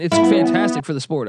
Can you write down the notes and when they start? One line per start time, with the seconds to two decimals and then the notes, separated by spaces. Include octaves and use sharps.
0.12 A3 E4
0.22 B3
0.32 C#4
0.43 B3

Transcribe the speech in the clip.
It's fantastic for the sport.